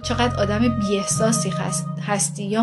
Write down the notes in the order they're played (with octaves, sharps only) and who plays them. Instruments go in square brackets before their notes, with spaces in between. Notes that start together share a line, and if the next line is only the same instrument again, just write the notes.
[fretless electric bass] F1 [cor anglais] D#5
[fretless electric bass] D3 F3 F#3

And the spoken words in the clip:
چقدر آدم بیاحساسی هستی. یا